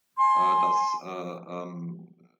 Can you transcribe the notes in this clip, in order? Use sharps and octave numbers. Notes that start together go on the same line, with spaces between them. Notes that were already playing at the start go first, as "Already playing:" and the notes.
G#5 C6